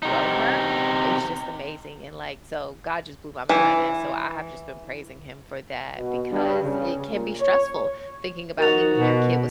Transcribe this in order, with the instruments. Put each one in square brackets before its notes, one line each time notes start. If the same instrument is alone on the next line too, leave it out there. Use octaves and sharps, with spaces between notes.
[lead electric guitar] C3 D#4
[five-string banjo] E3
[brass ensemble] B2
G2
C#3
A#2
C#5
[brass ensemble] F3 D#4 F#4 [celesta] A#4 A6 F7
[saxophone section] B2